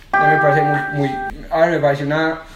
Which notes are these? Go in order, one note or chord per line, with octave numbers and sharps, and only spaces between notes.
G4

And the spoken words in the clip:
a mí me parece muy. muy a mí me parece una,